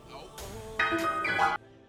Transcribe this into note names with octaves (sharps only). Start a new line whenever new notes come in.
D#6 F#6 G6 A#6 C7 D#7
E4
D#6
F#6 G#6 B6 C#7 D7
G5 G#5 B5 C#6 D#6 F6